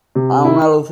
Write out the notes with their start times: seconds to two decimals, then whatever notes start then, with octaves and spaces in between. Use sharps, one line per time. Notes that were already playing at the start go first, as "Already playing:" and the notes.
0.15 C3
0.45 E4